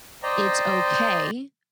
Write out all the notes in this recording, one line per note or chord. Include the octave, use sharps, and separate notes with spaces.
C5 D5 D#5 G5 A#5